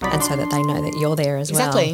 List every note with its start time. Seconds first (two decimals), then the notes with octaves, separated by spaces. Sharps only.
0.01 C2 F#3 D#4 F#4 D5 B5
0.20 D4 C6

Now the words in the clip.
And so that they know that you're there as exactly.